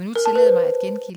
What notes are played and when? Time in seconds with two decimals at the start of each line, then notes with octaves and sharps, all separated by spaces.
0.16 A#4
0.26 A5
0.36 B4
0.46 C5